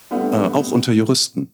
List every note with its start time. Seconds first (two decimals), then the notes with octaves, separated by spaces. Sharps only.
0.11 G3 A3 B3 C4 D4 F#5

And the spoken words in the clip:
äh, auch unter Juristen.